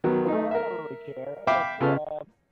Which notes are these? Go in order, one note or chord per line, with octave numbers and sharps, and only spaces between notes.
D#3 F#3 B3
A3 D#4
A#4 E5
E5 F5 G5 B5 D6
C#3 F4 A4 B4 A5 F6